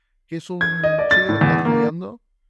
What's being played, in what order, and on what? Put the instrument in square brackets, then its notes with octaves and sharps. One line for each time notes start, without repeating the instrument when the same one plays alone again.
[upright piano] G#6
D#5
D5
A6
A2
E2
A#3